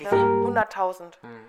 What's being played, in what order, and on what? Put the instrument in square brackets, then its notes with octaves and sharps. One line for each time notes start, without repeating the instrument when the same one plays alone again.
[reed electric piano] G#2 G3 A#3 G4 A#4